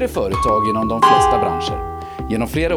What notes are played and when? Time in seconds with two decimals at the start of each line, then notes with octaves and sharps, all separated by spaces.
0.34 C#6
1.02 G4 G#4 F#5 C6